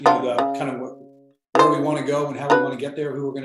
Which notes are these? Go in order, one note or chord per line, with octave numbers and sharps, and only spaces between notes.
F#3 D4 F4
C#3
E3 C5
D4 F#4 B4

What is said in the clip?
You know, the kind of what, where we want to go and how we want to get there, who we're going